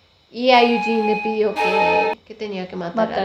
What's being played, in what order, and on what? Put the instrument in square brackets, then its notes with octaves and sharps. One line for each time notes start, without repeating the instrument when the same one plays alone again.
[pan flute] G#5
[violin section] D#4 A4 [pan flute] G#5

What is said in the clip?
Y a Eugene le pidió que, que tenía que matar, Matar.